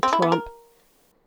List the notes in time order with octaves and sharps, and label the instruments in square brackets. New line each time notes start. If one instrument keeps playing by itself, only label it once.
[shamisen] C4
E4
B3
A#4